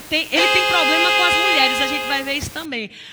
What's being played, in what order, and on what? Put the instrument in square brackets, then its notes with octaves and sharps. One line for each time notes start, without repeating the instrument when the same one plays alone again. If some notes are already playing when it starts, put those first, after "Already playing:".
[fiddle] G#4 C5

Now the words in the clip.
tem, ele tem problema com as mulheres. A gente vai ver isso também.